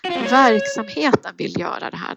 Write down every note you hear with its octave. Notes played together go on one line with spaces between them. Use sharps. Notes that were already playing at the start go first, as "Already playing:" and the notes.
F#4
F4
C4
A#3
C#5